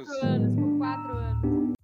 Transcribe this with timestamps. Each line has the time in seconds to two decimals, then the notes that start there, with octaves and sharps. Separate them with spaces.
0.22 A2 D#3 F#3 G#3 B3
0.58 D4
0.84 A#5 E6
1.13 D2 A2
1.43 B3 D4 D#4 G4